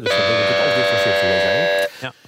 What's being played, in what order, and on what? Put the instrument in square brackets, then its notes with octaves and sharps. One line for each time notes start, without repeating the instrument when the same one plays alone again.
[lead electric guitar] B4 D5